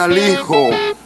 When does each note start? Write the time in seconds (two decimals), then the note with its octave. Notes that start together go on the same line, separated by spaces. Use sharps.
0.11 C#4
0.53 E5
0.72 G#4 A5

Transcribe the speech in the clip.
al hijo,